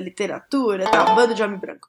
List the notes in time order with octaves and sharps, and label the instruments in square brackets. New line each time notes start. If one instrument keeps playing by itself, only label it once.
[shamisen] A3
E3
C4
A4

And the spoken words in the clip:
literatura, tá? Bando de homem branco.